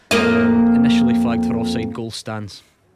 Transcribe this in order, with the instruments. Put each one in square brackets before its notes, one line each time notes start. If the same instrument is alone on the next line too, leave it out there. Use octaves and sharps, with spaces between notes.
[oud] F2 A#3 D#5